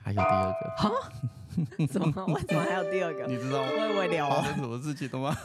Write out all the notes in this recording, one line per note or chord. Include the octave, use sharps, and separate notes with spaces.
E5 F#5 C6 D#6 D7
G4 D5
A4 C#6
D4
G#5